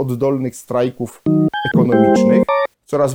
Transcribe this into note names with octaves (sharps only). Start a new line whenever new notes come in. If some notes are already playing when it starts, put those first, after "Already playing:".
D#3 F#3 D#4
G#5 G6
D#3 F3 G#3 A#3
G#3 E4 G4 C5 G5
G3 A#3 C5
C#5 A5 A#5 D6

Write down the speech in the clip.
oddolnych strajków ekonomicznych. Coraz